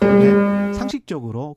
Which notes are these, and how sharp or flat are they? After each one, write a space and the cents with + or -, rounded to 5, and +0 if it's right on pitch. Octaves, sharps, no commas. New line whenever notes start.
G3 +45